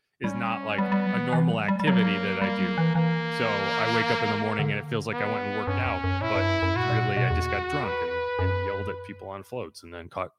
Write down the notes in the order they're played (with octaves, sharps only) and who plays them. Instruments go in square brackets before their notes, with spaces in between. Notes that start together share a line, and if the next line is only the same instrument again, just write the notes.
[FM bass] G3 [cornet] C#4
[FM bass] G3 [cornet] B3
[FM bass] G3
F#3
E3
E3
G3
G3
G3
[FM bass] F#3 [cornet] A#3
[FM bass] G3 [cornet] A#3
[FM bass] F#3
E3
[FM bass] E3 [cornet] A#3
[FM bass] D3
C#3
D3
[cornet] B3
[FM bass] G2 [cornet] C#4
[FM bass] E2
F#2
[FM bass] A#2 [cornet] E4
[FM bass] G2
F#2
F#2
[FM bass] A#2 [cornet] F#4
[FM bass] B2
A#2
B2
B2
E2
[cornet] B4
[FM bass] F#2